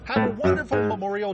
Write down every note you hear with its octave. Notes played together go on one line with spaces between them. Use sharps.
A2 A3
F#2 F#3
G#2 G#3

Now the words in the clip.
Have a wonderful Memorial